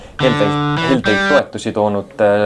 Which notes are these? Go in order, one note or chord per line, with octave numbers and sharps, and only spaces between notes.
D3
E3
G3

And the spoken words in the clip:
heldeid, heldeid toetusi toonud